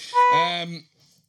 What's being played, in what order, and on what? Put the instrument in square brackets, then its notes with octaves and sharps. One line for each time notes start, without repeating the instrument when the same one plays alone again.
[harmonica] B4